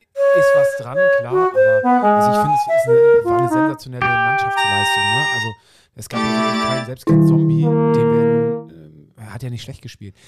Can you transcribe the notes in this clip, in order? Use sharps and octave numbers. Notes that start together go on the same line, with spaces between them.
C#5
C#5
F#4
C5
B3
G#3
G#5
E5
A#4
F4
D#4
G4
A#5
A3 E4 G4 D5 A6
D#3 E4
A#3